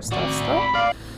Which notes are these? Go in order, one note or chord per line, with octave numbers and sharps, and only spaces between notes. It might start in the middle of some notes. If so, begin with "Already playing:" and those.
F#4 D5
B5
D5 F5